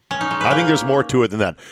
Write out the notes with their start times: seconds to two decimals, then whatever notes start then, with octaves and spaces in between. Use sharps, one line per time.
0.11 C#4
0.21 D#4
0.31 G#3
0.41 B4
0.51 A#3